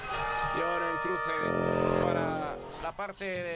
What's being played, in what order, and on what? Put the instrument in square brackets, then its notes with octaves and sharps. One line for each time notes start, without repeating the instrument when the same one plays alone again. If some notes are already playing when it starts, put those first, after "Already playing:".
[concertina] A#4 D5 D#5
[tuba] F1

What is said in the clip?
John en cruce para la parte